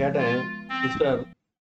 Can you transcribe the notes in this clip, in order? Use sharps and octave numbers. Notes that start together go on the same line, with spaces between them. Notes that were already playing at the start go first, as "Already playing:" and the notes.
Already playing: F3 G#3 B3
F4
C4